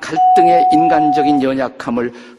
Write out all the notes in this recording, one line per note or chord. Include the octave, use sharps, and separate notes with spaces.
F#5